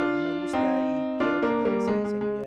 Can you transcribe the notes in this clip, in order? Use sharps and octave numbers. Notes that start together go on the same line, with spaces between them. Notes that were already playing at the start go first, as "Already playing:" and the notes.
Already playing: D4 F4
C4 D#4
D4 F4
A#3 D4
G3 A#3
G#3
G#3
G#3